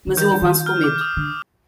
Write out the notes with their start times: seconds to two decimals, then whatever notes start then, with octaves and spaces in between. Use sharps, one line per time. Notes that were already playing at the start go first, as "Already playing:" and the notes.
0.07 D3
0.17 D#3 G6
0.31 D3
0.42 D#3
0.66 F6
0.84 D6
0.96 F6
1.01 D#6
1.17 D3